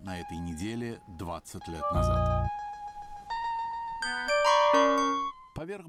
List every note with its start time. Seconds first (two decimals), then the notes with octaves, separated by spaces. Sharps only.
1.82 D5
1.95 A#1 F2 F3 D#5
4.02 B3 G6
4.28 D5 G6 D7
4.45 A#5 B5 C#6
4.73 C#4 A#4 C#6
4.98 C#6